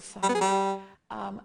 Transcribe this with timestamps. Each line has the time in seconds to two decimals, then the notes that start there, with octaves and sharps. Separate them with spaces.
0.23 G3
0.29 B3
0.35 G#4
0.41 G3